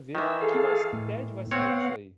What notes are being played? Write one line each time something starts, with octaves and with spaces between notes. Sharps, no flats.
D#3 E3 E6
G#4 A4 F5
A2
B3 C4 C#5 F5 F#5